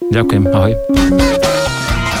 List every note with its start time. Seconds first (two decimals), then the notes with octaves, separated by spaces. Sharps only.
0.02 F4
0.24 C#4
0.46 C#5
0.68 C#5
0.89 C#4
1.12 C#5
1.33 C#5